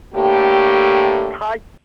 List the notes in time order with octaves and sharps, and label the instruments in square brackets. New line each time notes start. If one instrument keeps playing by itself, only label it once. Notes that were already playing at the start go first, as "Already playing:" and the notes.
[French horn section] A2 D3 A3 A#3 G4